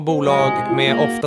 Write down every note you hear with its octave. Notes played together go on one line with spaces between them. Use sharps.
C4
F#3 G#3
C3
C3
F4
G#3 A#3
F#4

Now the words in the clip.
bolag med ofta